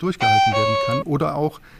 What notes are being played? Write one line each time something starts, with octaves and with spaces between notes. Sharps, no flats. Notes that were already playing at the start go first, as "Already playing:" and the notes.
G5
C#5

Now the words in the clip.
durchgehalten werden kann oder auch